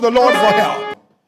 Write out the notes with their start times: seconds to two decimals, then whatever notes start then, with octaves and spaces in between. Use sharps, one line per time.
0.20 C#4
0.27 D5
0.34 G#4